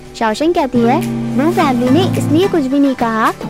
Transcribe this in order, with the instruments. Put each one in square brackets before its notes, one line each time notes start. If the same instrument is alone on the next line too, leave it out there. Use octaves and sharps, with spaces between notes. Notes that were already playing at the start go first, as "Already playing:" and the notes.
[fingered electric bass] C3 A#3
[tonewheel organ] A2 E3 C4